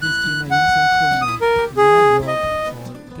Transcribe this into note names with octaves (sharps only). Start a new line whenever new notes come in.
F#6
F#5
D#6
A#4
G#4
D#5